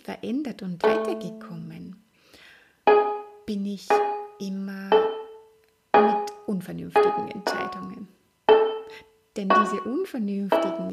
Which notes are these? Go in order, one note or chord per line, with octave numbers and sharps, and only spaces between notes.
A3
G#4
G#4
A4
G#4
G#4
F#4
A4
F#4
E4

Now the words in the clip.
verändert und weitergekommen bin ich immer mit unvernünftigen Entscheidungen. Denn diese unvernünftigen